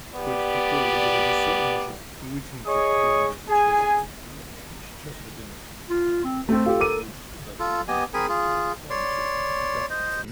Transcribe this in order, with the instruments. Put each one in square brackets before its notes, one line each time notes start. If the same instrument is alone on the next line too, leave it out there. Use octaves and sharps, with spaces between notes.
[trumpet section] B3 G4 D5
G#4 C#5 D#5 C#6 D#6
G#4 G#5
[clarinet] F4
C4
[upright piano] A3 C4 [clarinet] A4
[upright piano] F4 G4
A#4 D6 D#7
[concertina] F4 A4
B3 G4 D#5 G#5
C4 G#4 A#4 G#5 B5
F4 G#4
C#5 D5 C6
C5 D#5